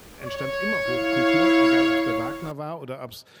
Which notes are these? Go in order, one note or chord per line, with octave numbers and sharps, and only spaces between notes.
C#5
E4 F5